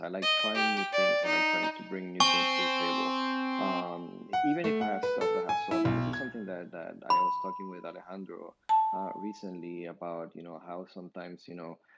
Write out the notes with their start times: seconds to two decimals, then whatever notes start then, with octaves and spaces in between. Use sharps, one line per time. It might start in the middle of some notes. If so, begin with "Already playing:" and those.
0.22 D#5
0.54 G4
0.93 D5
1.25 D#4
2.20 C4 G#5 C#6 G7
4.33 F#5
4.64 A3
4.81 F#5
5.03 B4
5.21 A4
5.49 G#5
5.71 E4
5.85 B1
6.13 G#6
7.10 B5
8.69 A5